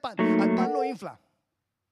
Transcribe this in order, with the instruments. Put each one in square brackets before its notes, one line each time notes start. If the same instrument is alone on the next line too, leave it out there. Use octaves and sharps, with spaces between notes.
[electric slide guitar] F#3 A3 [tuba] A#3 [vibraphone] D#4
[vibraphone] A4 A#4 F#5